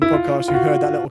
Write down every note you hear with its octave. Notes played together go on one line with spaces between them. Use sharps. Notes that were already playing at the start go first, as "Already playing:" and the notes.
E4
F4
F4
F#4